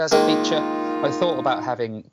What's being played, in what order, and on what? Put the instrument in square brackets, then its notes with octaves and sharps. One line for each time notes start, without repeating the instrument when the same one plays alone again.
[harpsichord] D#3 G#3 A#3 [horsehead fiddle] D#4 F4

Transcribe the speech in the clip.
as a feature. I thought about having